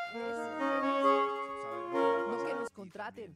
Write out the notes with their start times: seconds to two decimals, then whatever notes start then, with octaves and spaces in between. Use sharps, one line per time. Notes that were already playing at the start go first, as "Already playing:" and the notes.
Already playing: F5
0.14 A#3
0.36 D#4
0.59 C#4 D#5
0.82 C#4 C#5
1.04 G#4 C#5
1.26 G#4
1.48 G#4
1.71 F4
1.93 C#4 A#4
2.16 F4
2.38 C#4